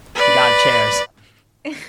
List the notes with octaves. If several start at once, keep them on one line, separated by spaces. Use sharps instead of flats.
B4 D5